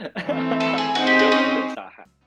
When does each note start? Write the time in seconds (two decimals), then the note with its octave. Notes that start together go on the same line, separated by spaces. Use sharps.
0.23 E3 A3 C4
0.60 A4
0.78 G#4
0.95 C4 D#4 F#4 G#4 C5
1.07 G4
1.19 F#4
1.32 C#4